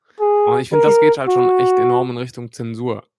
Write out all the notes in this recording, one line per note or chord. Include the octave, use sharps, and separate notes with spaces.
G#4
A#4
F#4